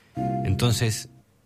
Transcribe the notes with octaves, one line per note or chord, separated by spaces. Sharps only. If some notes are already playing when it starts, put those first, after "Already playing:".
C2 A#2 G3 F5